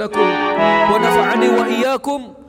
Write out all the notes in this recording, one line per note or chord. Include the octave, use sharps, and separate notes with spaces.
D4 F#4 G#4 D5 G5 A#5
E3 G#3 E5 G#5 A#5 B5
F3 B3 G#4 F#5 A#5
A3 C#4 F#4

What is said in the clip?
lakum wa nafa'ani wa iyyakum